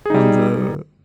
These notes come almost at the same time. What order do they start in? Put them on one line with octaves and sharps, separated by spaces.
G#4 D#4 G3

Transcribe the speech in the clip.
And uh,